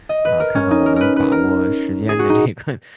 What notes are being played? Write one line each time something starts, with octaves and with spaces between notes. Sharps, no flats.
D#5
B4
A#4
C#4
D#4
A#4
A#4 B4
B4
A#4
G#4
F#4
D#4